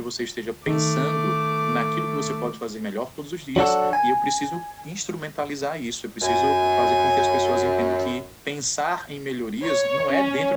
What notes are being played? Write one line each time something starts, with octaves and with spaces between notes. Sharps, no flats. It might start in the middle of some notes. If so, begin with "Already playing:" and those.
D#3 A3 D6
F#3 D4 F#4 A4
G#5
F#2 G#5
C#5
C#4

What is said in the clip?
você esteja pensando naquilo que você pode fazer melhor todos os dias. E eu preciso instrumentalizar isso, eu preciso fazer com que as pessoas entendam que pensar em melhorias não é dentro